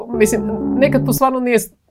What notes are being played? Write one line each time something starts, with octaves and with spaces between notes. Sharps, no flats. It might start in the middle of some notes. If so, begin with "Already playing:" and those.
D2 F#4 A4
G#3
C#4
D3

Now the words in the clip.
mislim, nekad to stvarno nije